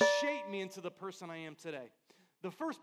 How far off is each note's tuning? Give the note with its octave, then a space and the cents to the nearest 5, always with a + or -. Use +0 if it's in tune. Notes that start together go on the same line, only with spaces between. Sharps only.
D5 -15 A#5 +40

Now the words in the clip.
shaped me into the person I am today. The first